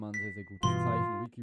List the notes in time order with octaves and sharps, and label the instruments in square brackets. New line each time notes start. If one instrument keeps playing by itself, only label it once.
[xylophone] B6
[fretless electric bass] G2 B2 E3 [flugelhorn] F4 [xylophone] C6